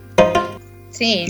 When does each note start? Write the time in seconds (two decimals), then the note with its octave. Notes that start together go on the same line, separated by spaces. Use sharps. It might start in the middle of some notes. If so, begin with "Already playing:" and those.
0.18 F3 D#4
0.35 F4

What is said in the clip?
Sí.